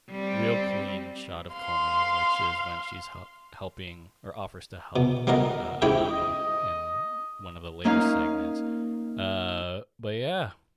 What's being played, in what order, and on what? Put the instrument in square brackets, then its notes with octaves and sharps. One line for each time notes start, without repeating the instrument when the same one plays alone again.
[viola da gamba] G3 C4
[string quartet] F5 C6
[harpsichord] B2
G3 B3 F#4 A#4 D#5
G#2 C#4 E4 G4 C#5 G5
[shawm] D#5
[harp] A#3 C#4 D#4 D#5 F5